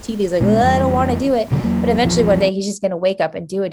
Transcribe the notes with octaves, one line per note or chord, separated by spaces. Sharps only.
B1 B2 F#3 G#3
F2 E3 G3
E2 B2 D3 G3
E2 F#3 A#3
A#1 E2 E3 F3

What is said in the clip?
teeth. He's like, I don't want to do it. But eventually one day he's just going to wake up and do it.